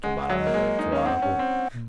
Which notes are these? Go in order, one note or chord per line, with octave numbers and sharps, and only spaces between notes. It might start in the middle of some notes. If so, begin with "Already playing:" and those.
G#3 F#5
F#5
F#3
D#5
A#3
G#3
D#4
C#4 F5
C4 F#5
C#4
C4